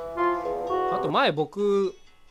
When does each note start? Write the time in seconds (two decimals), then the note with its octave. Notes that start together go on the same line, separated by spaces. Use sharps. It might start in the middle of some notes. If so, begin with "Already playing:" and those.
Already playing: E3
0.17 F3 F4
0.44 E2
0.69 E2 F#4
0.95 C3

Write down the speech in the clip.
あと前僕